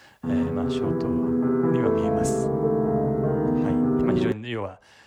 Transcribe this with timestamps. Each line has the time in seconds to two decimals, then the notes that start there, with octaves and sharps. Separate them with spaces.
0.23 E2
0.43 E2
0.64 C3
0.83 E3
1.03 E2
1.23 E2
1.42 C3
1.63 E3
1.84 A3
2.03 C#2
2.23 C3
2.43 D#3
2.63 A3
2.84 C#2
3.03 C3
3.23 D#3
3.43 E2
3.63 E2
3.83 C3
4.03 F#3